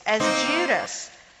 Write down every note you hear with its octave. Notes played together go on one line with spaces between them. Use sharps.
A#3 C4 D#4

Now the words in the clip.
As Judas